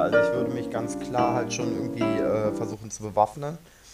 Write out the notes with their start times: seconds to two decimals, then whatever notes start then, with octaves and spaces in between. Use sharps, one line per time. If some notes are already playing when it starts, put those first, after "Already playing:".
Already playing: D3 F3 C#4
0.12 A#4 D5
0.34 G2 E3 A#3 C#4
0.75 C#3 G3 D4 F4
1.17 A#2 G3 D4 E4
1.59 C#3 E3 A#3 C#4
2.01 D3 G3 C#4 E4
2.43 E3 G3 D4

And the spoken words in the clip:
Also ich würde mich ganz klar halt schon irgendwie äh, versuchen zu bewaffnen.